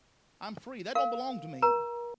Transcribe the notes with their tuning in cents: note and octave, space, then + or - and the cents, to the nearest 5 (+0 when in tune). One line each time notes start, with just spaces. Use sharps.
A#4 -40 F5 +0
A#4 +35 A#5 +20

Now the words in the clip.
I'm free. That don't belong to me.